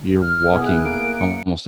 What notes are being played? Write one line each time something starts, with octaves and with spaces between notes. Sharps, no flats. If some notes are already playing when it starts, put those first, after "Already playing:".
F6
B3 E4 G#4
F#6
A#3 D7
C#7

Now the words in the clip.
you're walking almost